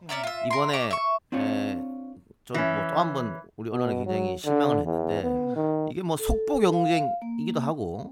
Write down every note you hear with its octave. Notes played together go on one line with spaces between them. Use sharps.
C#4 D5 E5 A#5
F4 E5
A#4 C6
D#5 A#5 C#6 D6
E5 C#6
C4 D4 F4 C#5
E3 C#4
B2
F#3
D3
E2
B3
D#3
A4
F5
A#3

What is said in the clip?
음. 이번에 전뭐또한번 우리 언론에 굉장히 실망을 했는데 음. 이게 뭐 속보 경쟁이기도 하고